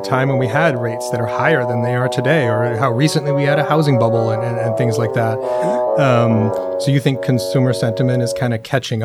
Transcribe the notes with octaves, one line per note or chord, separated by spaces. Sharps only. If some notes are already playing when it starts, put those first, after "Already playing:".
Already playing: G2
A2
G2
A2
B2
B2
D3
F#3
F#3
F#3
G3
F#3
F#3
G3
F#3
E3
D3
C3
B2
A2
A2
G2
F#2
F#2